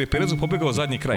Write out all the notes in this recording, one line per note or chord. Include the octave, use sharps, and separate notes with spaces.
D3 F5 C#7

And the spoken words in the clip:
je Perezu pobegao zadnji kraj.